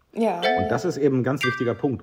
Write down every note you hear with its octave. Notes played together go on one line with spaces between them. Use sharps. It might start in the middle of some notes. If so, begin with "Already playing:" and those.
A4 C5 E5 F#5 A6
D6 G6 B6 C7 D7 F7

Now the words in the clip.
Ja, und ja. das ist eben ein ganz wichtiger Punkt.